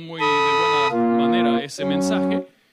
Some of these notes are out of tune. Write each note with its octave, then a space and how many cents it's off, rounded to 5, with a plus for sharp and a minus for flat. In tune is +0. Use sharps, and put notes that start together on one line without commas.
A4 +0 B5 -10 D#6 +15
A#3 +15 F4 +0
F#3 +25 C#4 +0